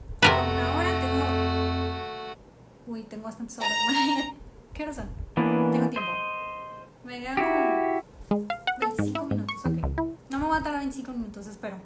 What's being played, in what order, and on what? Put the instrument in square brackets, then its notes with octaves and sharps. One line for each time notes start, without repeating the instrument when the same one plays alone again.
[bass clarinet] F2 [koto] C3 A#4 B4 [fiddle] A3 F#4
[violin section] A#5
[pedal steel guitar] E3 A#3 B3 C#4 D4
C5 D#5
E4 F#4 G4
[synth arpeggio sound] G#3
F5
F#5
A4
G#2
E4
G#2
C#6
E2
C#2
E4